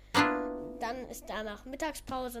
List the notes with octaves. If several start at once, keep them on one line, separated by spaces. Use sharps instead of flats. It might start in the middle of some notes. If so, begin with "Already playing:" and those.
A#3 B3 D4 E4 F4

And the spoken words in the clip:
dann ist danach Mittagspause.